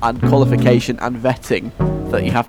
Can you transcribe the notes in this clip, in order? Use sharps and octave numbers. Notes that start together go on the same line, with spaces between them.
B2 A3 C#4
G#1 F#2 D#3 F#3